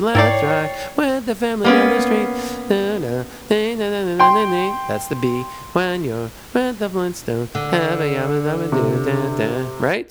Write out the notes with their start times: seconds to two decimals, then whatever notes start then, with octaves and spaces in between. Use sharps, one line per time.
0.15 G#2 E4 A#4 C#5 D5 G5 A6 C7
1.64 A#3 B3 C#4
4.20 G5 C6
7.55 D3
8.72 C3